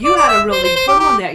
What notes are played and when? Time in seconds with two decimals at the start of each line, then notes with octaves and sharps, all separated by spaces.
0.04 D5
0.16 D5
0.28 E5
0.52 C5
0.64 C5
0.76 C5
0.88 G4
0.99 G4